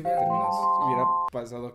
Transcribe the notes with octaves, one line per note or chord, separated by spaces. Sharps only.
G4 C5 F5
G5
C6
A5
C6
A5
C6